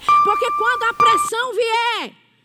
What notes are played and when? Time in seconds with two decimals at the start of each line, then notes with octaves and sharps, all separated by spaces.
0.09 D6
1.00 D6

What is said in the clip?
porque quando a pressão vier,